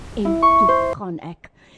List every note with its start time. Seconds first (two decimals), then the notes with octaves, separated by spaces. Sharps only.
0.25 E4
0.42 C#6
0.68 C5